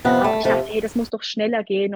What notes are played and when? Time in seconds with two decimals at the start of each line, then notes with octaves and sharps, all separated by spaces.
0.05 F2 C3 F3 B3
0.24 A3
0.45 C3 F3 A3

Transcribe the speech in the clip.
Äh, und ich dachte, hey, das muss doch schneller gehen.